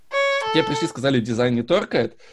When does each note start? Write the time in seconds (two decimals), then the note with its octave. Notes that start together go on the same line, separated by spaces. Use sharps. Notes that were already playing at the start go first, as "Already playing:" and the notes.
0.13 C#5
0.44 A4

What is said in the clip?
тебе пришли, сказали, дизайн не торкает,